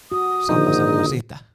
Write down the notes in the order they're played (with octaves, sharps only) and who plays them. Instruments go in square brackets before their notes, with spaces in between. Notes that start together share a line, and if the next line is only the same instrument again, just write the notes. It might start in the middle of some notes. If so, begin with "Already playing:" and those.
[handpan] F#4 [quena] D#6
[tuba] A#1 [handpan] D3 D#3 F3 [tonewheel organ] D#4